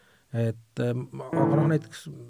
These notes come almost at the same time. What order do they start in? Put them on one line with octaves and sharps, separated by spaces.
E3 D3 A2